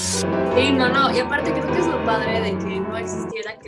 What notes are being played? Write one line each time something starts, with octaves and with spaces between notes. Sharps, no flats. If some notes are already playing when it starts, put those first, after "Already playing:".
Already playing: F#2
G4 B4
E3 A3 C4
E4 G4
B4
F#2 F#4 A4
E3 A3 C4
E2
D#3 A3 C4
E2 G4 B4
D#3 A3 C4
F#2 E4 G4
E3 A3
F#4
F#2 E4
F#4
E4
E3 A3